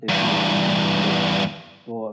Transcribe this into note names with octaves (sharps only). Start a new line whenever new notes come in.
E2 G2